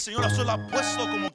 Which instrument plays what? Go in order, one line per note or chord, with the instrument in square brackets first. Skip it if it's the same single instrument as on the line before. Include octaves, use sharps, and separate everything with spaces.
[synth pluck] G#2 G#6
[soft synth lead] D4 [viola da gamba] D#5 [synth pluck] F#5 G#5